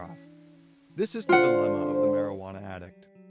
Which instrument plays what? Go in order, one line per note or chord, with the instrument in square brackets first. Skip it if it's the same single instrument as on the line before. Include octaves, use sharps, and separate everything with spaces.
[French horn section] D3 D4 C5 [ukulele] F4 F#5